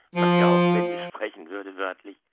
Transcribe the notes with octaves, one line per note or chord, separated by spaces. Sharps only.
F3